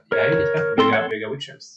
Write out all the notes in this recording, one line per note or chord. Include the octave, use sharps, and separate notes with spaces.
A#4 C#5
C4 A4 C6
A4 C#5 F#5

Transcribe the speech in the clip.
Jag är ju lite pepp på att bygga, bygga Witchers.